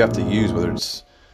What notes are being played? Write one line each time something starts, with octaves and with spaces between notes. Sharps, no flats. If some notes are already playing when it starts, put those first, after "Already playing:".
Already playing: A#1
G#2
A#1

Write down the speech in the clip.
have to use, whether it's